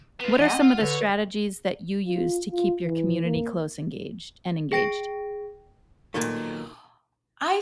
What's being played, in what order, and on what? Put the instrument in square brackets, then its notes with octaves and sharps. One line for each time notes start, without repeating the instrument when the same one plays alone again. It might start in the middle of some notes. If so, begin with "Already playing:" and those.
[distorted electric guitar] B3 F4 [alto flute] B4
[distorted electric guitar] D#5 [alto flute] F#5
[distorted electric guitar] F4
[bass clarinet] D3 [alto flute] B4 [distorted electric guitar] C#5
[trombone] F4
F4
E3
A#3
[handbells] G#4 G5 A#6 D7
[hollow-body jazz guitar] B1 E2 A#2 D#3 A3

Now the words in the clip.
What yeah. are some of the strategies that you use to keep your community close engaged and engaged? I